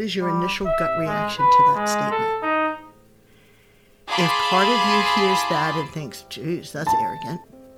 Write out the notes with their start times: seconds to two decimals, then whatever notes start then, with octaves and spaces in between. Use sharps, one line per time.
0.21 G3
0.65 E5
1.06 G#3
1.38 B4
1.75 G#3
2.11 A4
2.42 D#4
4.08 G#4 F5 A5 B5 C6 D6
6.87 A5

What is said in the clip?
is your initial gut reaction to that statement. If part of you hears that and thinks, geez, that's arrogant,